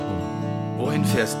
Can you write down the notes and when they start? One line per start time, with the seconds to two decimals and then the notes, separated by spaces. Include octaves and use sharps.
0.31 A2 E3 G3
0.93 A2 E3 G3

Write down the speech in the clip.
um. Wohin fährst